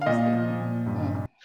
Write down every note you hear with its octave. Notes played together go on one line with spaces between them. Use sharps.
F5
A#2 D#5
F3
A#2
G2